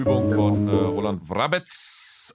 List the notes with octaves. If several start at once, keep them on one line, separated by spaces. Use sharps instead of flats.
G#2 C#5
G#2
G#2
G#2
D4 A4